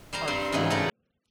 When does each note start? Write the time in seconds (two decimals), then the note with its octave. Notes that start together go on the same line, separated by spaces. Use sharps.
0.13 G3 C5 F5 A#5
0.27 G2 G3 C4 C6
0.52 G#2 C#3 E3 F#3 E4
0.70 C#3 A3 G4 A4 D5 A#5